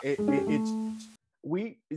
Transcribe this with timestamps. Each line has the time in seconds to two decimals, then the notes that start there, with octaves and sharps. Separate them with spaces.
0.18 G#3
0.28 C#4
0.37 G4
0.47 A3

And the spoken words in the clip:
It, it, it's we.